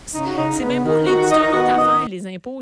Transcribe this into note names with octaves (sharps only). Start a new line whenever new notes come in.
C#3 D#4
F#4
C#3 D#4
B3
D#3
D#3 F#4
F#4
D#3 D#4 D#5
D#4 D#5
B3 F#4 F#5
D#3 D#4 D#5